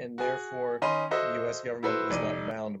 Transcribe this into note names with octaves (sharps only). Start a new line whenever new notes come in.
F#4 G#4 G#5
D#3 C#4 D#5 B5 C6 D#7
F#4 A4 C5 D#5 E5 F#5
E4 F#4 A4 B4 C5
F1 D#4 D5 D#7